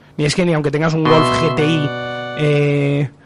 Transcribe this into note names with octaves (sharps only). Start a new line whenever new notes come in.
B2 E5 C6
D5 F#5